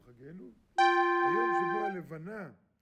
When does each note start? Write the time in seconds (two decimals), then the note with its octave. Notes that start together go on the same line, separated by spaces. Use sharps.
0.78 F4 G5